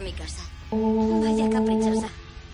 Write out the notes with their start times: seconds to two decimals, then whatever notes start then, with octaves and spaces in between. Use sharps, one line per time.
0.72 A3